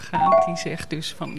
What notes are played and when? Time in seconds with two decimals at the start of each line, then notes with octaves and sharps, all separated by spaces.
0.15 A#5
0.21 G5
0.26 C#6
0.32 E5
0.38 F#5